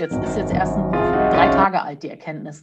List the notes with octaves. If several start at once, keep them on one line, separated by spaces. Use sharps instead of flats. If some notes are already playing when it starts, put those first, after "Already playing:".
Already playing: A#4
G#1 F#2 D#3 F#3
G#1 F#2 D#3 F#3
C2 C3 F3 F4 G#4
D#4 F#4
C2 C3 F3 C#4 F4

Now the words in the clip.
Jetzt ist jetzt erst ein, drei Tage alt, die Erkenntnis.